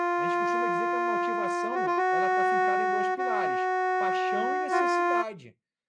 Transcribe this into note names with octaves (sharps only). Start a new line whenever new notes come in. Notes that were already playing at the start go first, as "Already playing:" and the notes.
Already playing: F4
F#4
F4
F#4
F#4
F4